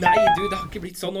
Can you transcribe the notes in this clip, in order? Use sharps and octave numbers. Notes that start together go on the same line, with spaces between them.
A5
E5
G#5
D6